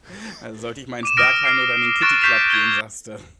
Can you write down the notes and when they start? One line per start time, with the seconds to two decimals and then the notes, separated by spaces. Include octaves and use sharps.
1.03 D6 D#7 E7
1.17 D6 D#6 F6 A#6 D7 E7
1.44 F6 C7 D7
2.01 C#6 F#6 A6 D7 E7
2.22 C#6 G6 B6 C7 E7 F7
2.50 G#6 G7